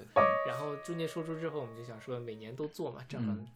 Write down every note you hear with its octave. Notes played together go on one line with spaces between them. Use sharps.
C#5 D#5 D6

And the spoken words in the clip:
对对，嗯，然后猪年说猪之后，我们就想说每年都做嘛，正好、嗯。